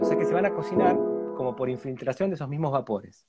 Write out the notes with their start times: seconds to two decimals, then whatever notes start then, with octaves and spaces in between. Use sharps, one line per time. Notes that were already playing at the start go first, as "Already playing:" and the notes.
Already playing: F3 G#3 B3 E4 G#4
0.76 F3 G#3 B3 E4 G#4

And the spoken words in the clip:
O sea que se van a cocinar como por infiltración de esos mismos vapores.